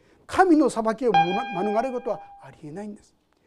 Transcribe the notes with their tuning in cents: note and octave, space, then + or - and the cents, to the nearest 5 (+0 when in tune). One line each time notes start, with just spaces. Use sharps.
G5 +30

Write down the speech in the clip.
神の裁きを免れることはありえないんです。